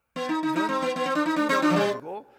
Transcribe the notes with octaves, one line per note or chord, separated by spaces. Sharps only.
B3
D#4
D#4
D#4
C4
B3
B3
C4
D4
D#4
D4
C4
D4
F3
G3